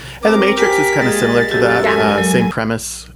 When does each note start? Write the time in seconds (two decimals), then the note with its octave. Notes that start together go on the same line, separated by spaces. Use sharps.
0.23 C4 A#4 D6
0.58 G4 A#4 G5 G#5 B6
1.00 A#2 G#3 A6
1.51 F#2 F#4 G4 A4
1.86 G#3 A#4 G#5
2.18 F#3 A#4